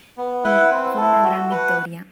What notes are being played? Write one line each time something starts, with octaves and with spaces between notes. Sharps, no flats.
B3
E4 B4 F#5
C4
E4 A4
F#4
B4 F#5